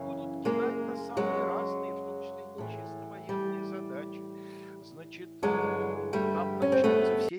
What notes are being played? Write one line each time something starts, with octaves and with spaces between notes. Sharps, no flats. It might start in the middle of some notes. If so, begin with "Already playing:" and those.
Already playing: F#2 C#3 E3
G#3 A#3
F#3 G#3
A2 E3
G3
G2 D3 F#3 G#3
G3 A3
C#4
C4
A3 B3